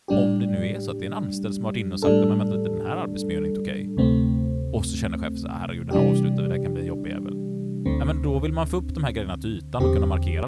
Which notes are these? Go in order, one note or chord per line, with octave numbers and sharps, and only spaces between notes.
A2 G3 D4 G4
A2 G3 D4 A4
D2 C3 A3 C4
C3 E3 G3 D4 G4
D2 D3 C4
E2 D3 C4 G4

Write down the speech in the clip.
om det nu är så att det är en anställd som har varit inne och sagt att men vänta lite, den här arbetsmiljön är inte okej. Okay. Och så känner chefen så här, herregud, den här avslutar vi, det här kan bli en jobbig jävel. Ja, men då vill man få upp de här grejerna till ytan och kunna markera